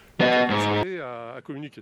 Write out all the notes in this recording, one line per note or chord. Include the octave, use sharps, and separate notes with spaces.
B3 D#5
G#2